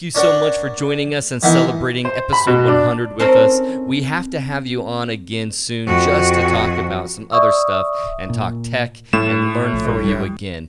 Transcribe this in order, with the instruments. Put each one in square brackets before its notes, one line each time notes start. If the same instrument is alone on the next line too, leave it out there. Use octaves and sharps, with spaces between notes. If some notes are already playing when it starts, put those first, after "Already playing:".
[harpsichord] C#4 D4 A#4 C#5 F#5
D#3 E3 B3 D#4 E4 A#4
[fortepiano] C5
B5
B2
D4
[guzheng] C4 C#4 D#4 A4 A#4
[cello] F2 F#4
[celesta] D5 E5 C#6 D#6 E6
[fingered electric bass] A#2
[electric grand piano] A2 E7 [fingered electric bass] A3
[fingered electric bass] A#1
G3